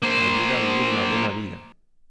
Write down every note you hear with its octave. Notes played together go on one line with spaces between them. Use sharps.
A#3 C5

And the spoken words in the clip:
ayuda a vivir una buena vida.